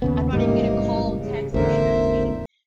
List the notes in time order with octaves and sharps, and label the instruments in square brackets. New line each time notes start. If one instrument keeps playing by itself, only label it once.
[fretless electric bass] D#2 C#3 B3
[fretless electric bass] A1 G#2 G3 [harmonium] C3 A#3 D#4
[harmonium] C#3
[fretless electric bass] A1 E2 D3 [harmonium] A#4 C5 E5